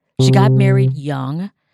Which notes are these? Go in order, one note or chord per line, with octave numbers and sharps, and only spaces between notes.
C3